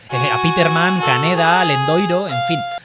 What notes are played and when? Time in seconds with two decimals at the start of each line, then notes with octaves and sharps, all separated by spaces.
0.12 F#4 G#5
0.98 F#4 A4
1.35 G#4
2.30 F5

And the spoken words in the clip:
eh, a Peterman, Caneda, Lendoiro, en fin.